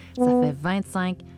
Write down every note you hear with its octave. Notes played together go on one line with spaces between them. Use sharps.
B3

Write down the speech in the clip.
Ça fait 25